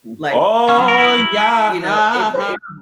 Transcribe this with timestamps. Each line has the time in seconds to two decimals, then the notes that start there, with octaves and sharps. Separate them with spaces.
0.69 C#4
0.78 F#3
0.88 A#4
0.98 E4